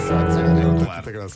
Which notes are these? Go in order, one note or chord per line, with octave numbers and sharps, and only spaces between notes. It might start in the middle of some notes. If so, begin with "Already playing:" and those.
Already playing: F#1 E6
E2
F#6
E2
E3
E3